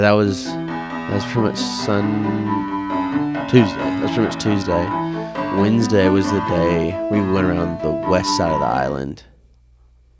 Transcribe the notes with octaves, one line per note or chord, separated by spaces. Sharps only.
C3
E3
E2
E2
B2
G3
B3
C2
D3
G3
G2
G2
F#2
D3
F#1
F#1
F#2
E3
F#1
F#1
G2
E3
A3
G1
G3
B3
D4
A2
E3
A3
E4
A2
D3
A3
E4
G2
G2
F#3
C4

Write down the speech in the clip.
that was that was pretty much Sun Tuesday. That was pretty much Tuesday. Wednesday was the day we went around the west side of the island.